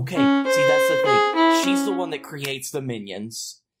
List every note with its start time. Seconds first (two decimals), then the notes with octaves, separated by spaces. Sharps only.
0.16 C#4
0.47 C5
1.06 G#4
1.35 E4
1.65 C#4